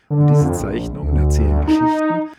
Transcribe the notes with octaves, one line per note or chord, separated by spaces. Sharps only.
D3
F2
A#1
D2
D#4